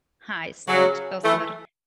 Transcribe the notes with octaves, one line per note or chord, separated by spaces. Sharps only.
C#3 F#3
E3 A3